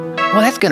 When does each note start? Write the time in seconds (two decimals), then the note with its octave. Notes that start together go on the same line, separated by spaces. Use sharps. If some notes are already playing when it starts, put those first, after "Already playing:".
Already playing: E3 B3
0.17 C#5 E5